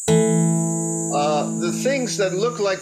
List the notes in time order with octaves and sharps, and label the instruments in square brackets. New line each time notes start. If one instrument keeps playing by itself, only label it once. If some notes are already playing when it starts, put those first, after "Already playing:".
[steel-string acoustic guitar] E3 [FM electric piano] A3